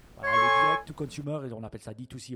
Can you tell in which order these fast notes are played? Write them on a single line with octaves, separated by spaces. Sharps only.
C#5 C6 C#6 A4 G#5